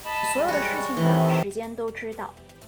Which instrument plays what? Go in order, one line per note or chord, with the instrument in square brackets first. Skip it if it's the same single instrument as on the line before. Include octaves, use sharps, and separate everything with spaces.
[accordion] D#5 A5 B5
G3 G#3
[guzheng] F#4 C#5
[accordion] A2 C3 D#3 [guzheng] E3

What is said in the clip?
所有的事情呢，时间都知道。